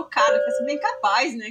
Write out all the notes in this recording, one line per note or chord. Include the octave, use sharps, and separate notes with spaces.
D5
C5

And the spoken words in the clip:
o cara. Eu falei assim, bem capaz, né?